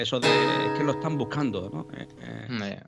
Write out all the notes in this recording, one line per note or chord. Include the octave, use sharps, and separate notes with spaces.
C#3 B3 D#4 E5 G#5 A5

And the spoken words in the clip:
eso de es que lo están buscando, ¿no? Eh,